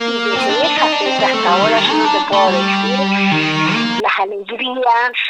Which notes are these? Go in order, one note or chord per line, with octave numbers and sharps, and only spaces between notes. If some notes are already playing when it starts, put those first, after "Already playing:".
Already playing: A#3
C4
D4
D4
D#4
D4
C4
C4
A3
G3
D#3
G3
D#4
D4
A3
G3
D#3
A#3